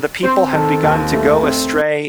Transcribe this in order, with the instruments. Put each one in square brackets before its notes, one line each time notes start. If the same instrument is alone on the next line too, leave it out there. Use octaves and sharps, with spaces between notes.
[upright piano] C4 [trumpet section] C5
[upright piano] D#3 [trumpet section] A4
[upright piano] D#2
A3
C4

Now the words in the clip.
the people have begun to go astray